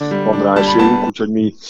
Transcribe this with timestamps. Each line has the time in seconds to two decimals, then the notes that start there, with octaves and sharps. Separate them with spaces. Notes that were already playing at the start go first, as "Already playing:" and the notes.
Already playing: D3 D4
0.11 G3
0.33 D4
0.56 G3 A5
0.67 B5
0.78 B3 A5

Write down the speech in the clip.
van rá esélyünk, úgyhogy mi